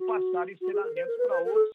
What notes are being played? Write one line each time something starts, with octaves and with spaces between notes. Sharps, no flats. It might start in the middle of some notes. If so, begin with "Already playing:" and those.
Already playing: F#4
F#4
G#4
A#4
C5
A#4
B4
C5
A#4
A4